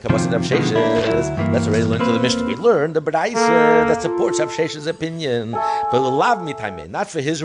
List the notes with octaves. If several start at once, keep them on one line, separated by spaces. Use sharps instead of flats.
F#2 C3 D#3 F3
B2 D3 D#3 F3 G#3 B3
A3 A#3 D4 E4
D2 F#3 E4
G2 E3 A#3
A#3 C4 B4
A#3 A4
F4 A4
A3 A4 G#5